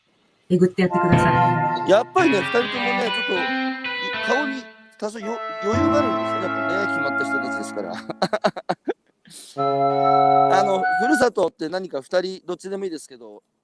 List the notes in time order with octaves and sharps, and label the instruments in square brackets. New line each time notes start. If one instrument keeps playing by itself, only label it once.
[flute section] F4 D#5 A5
[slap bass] B2 D#3 F3
[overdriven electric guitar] C#3
G4
G#3
G3
B4
C4
B4
A3
[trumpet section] A3 E5
[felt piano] A2 [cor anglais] C4
[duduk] C#4 [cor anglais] F5
[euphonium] C#3 [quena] F5 [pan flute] E6
[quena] F#5
[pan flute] F#6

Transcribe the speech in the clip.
えぐってやってください。やっぱりね、二人ともね、ちょっとゆ顔に多少よ余裕があるんですよね、やっぱね、決まった人たちですから。あの、ふるさとって何か二人、どっちでもいいですけど、